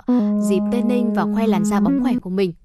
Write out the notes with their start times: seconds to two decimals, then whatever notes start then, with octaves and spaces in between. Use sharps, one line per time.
0.08 B3
0.19 G#3
1.88 C#4
1.99 B3